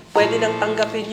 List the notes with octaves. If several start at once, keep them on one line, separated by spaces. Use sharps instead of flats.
A#2 F3 E4 F4 A4 A#5 B5 C#6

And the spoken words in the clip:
Pwede nang tanggapin